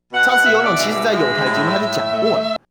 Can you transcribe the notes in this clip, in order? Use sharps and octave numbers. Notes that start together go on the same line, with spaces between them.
B2 F#5
F#5
B2 E5
D5
G#2 E5
G#3
A2
A2
A3